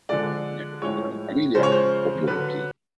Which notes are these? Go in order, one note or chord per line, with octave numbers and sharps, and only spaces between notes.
D3 F3 G#3 D5
A2 F3 G#3 C#5
C#3 F3 G#3 C5
C#5
C5
D3 F#3 B4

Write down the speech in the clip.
porque tenía que mantener a la familia o porque